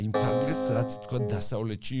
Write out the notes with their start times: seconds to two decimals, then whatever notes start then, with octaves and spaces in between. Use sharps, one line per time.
0.15 G#2 C4
1.19 G#3